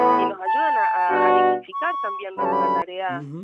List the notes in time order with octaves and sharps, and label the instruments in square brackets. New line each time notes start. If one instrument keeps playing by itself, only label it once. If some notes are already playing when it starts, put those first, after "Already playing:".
Already playing: [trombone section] A2 E3 B3 [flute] B5
[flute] A5
[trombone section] B2 G3 D4 F#4
[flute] C#6
[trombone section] G2 D3 F#3 C#4 G4 [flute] B5
[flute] A5
B5